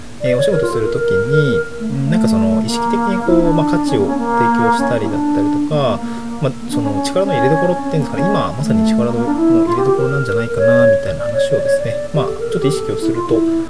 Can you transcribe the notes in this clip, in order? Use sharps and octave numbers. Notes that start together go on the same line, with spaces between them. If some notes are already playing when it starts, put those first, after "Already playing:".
D5
C#5
A#4
F4
A4
A#4
A#4
A3
A#3
A3
A#3
E4
D4
C#4
A#3
C#4
A#3
C#4
A#3
E4
D4
A#3
A#3
A#3
A#3
D4
C#4
C#4
C#4
C#4
A#3
C#4
A3
A#3
A#3
D4
E4
F4
G4
G4
A#4
A#4
C#5
D5
C#5
C#5
D5
C#5
D5
G4
A4
A#4
A4
G4
A4
E4
F4
E4